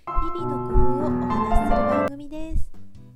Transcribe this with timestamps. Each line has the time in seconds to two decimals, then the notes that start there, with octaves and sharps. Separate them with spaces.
0.07 F4 C6 E6
0.38 B2
0.70 B2
1.00 E2
1.30 A3 A5 C6
1.51 F5 A5
1.61 G2
1.71 D5 F5
1.91 D4 C5 E5